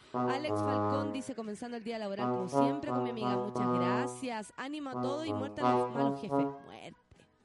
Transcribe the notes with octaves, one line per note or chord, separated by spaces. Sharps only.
B2
G#2
B2
C#3
B2
B2
B2
B2
G#2
B2
C#3
C#3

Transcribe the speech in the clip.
Alex Falcón dice, comenzando el día laboral como siempre con mi amiga, muchas gracias. Ánimo a todo y muerte a los malos jefes. Muerte.